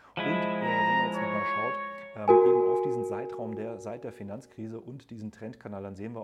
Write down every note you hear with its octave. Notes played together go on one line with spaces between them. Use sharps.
F3 G#3 E4
A#5
C#5
F#4 A#4 G#5